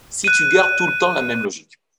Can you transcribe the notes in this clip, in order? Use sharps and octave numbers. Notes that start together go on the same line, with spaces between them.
F#6 D#7